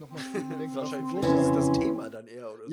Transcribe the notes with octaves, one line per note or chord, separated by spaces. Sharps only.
C4
F2 C#3 E3 C#4